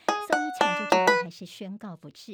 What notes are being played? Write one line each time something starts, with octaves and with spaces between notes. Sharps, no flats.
G#4
F#5
D4
F#3
B4